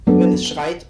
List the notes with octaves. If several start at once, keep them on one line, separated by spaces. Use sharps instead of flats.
F#3 B3 D4 A4